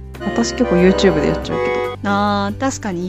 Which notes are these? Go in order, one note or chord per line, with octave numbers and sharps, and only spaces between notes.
D#2 F4 D#5 F#6
F4 B4 D5 G5
G#2 G3 G#3 B3 D#4 F#6
F#4 G#4 B4 F#5 C#6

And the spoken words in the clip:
私結構 YouTube でやっちゃうけど。あー確かに。